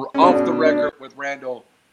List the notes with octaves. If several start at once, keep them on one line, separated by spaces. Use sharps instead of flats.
C#4
B2 D4
D4